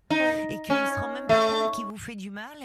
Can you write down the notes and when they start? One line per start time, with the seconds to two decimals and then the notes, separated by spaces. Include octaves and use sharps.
0.10 D#4
0.70 C#4
1.29 A3